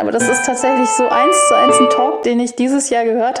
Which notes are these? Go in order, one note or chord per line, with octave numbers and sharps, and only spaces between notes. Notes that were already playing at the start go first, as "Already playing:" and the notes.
B3 G5
A4
D5
A4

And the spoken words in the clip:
Aber das ist tatsächlich so eins zu eins ein Talk, den ich dieses Jahr gehört